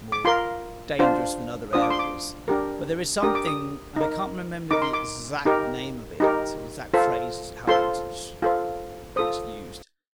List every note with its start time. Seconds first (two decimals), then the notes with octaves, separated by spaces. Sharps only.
0.12 D6
0.25 F4 A#4 C6
0.99 D4 F4 C5
1.73 D4 F4 C5 D#6
1.82 D6
1.90 C6
1.99 D6
2.48 D4 G4 A#4
3.22 D4 G4 A#4 D#6
3.35 D6
3.47 D#6
3.96 D#4 A#4
4.71 D#4 A#4 D6
4.82 C6
4.93 D6
5.45 D#4 G4 A#4
6.20 D#4 G4 A#4
6.94 F4 A4 C5
7.68 F4 A4 C5 C6
8.42 F4 A4 C5
9.16 F4 A4 C5 D#6